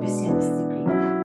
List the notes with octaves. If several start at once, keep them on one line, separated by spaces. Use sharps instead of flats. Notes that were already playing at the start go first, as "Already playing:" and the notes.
Already playing: B2 G#3 B3 D4 A4
E3 B3 D4 A4
F#3 C#4 E4